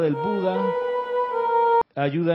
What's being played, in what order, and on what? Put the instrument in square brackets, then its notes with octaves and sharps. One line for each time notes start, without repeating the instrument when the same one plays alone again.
[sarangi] A#4
B4
A#4